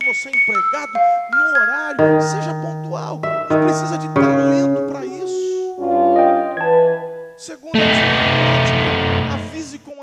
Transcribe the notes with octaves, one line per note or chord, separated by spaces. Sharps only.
C#7
C#7
E6
F5
F6
G#6
D#3
E5
D#3
C#3
F#4
G2 C#4 F4
D#5 G5
E3 B4 A5 G#6
A3 D#4